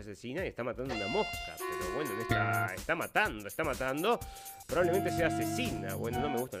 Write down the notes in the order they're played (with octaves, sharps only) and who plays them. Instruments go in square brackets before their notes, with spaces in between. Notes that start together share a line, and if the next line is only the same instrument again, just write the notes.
[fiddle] F5
[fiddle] F4 [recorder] F#4
[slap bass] A2 [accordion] F5
[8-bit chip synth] G5
[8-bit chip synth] G2 D3 A3 [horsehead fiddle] E4 F5
[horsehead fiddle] A#3 F#5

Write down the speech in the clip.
asesina y está matando una mosca. Pero bueno, está, está matando, está matando. Probablemente sea asesina. Bueno, no me gustan